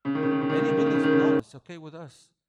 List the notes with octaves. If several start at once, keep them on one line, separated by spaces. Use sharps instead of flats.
C#3
D#3
C#3
D#3
C#3
D#3
C#3
D#3
C#3
D#3
C#3
D#3
C#3
D#3